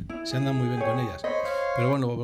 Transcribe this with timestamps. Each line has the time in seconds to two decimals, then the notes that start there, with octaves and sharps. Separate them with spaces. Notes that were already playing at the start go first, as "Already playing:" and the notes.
0.09 E4
0.31 G#4
0.77 G4 C#5
1.24 C5 C#5 D#5 B5
1.44 C5 C#5 F5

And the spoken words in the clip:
se andan muy bien con ellas. Pero bueno,